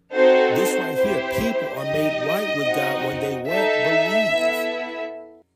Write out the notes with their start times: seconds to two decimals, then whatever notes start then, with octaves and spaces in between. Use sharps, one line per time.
0.14 C4 D#4 F#4 A4 C5
0.54 C5
0.96 C4 E4 G4 C5
1.80 D#4 G4 D#5
2.65 C4 D#4 F#4
3.48 D#4 A4 E5
4.33 B3 E4 A4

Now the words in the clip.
This right here, people are made right with God when they what? Believe.